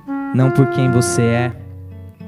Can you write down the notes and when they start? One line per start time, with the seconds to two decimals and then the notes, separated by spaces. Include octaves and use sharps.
0.06 C#4
0.39 F4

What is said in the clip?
não por quem você é.